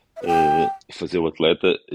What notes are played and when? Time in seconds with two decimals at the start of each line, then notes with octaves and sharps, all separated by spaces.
0.16 E5
0.22 B4
0.27 G5